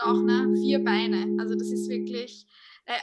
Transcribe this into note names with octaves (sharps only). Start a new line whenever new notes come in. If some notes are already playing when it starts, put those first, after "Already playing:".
G#3 F4 G#4